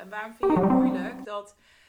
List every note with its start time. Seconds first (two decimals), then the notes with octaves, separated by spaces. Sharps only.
0.43 G4
0.50 D#4
0.56 F#3
0.63 G3
0.70 C4